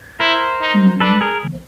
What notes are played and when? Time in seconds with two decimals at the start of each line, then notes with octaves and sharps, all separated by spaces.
0.20 E4 A#4 C5
0.61 D#4
1.00 D4 A4 B4
1.21 G#4 A#4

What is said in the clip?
Hm.